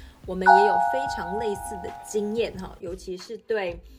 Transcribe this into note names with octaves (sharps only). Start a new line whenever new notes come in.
F5 G5 G#5 A#5 F#6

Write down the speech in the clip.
我们也有非常类似的经验哈，尤其是对